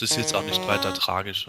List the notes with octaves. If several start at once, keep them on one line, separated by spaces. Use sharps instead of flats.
D#3
F#3
C#4